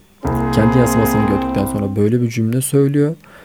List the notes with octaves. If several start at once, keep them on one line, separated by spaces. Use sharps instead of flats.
C2 A#3 C4 G#4 C5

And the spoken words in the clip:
Kendi yansımasını gördükten sonra böyle bir cümle söylüyor